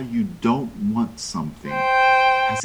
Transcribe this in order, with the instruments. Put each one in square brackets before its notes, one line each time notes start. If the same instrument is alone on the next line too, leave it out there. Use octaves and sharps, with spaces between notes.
[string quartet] C5 G5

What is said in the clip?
you don't want something, has